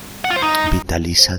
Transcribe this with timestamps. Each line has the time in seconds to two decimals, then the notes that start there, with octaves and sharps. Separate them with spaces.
0.25 F#5
0.30 F4
0.36 C5
0.42 D#4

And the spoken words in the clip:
vitaliza